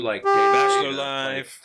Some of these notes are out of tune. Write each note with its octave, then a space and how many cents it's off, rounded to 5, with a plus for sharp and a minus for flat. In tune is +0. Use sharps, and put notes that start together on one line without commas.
G4 +20